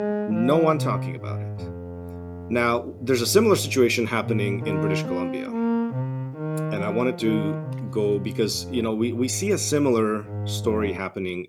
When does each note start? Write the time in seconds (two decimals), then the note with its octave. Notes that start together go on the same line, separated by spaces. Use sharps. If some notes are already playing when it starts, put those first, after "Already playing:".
Already playing: G#3
0.35 F3
0.78 C3
1.21 G#2
1.64 F2
2.93 G#2
4.22 A#2
4.65 D#3
5.09 C4
5.52 A#3
5.95 C3
6.38 D#3
6.81 F3
7.24 D#3
7.67 C3
8.53 F2
8.96 G#2
10.26 G#2
10.68 F2